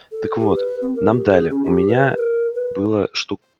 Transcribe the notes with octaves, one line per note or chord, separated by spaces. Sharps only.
A4
G4
B4
C4
A#4
G4
G#4
C#4
G4
B4
A#4
B4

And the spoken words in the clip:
Так вот, нам дали. У меня было штук